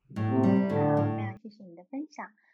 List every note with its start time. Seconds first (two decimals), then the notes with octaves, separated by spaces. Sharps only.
0.16 A2
0.30 C3
0.43 G3
0.70 A2 D3
0.97 A2